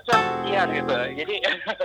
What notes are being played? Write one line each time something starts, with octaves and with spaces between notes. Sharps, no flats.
F1 C4 F#4 G#4 A4